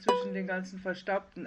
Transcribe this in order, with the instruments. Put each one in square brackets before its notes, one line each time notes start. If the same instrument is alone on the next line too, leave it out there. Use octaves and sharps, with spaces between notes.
[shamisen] B4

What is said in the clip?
zwischen den ganzen verstaubten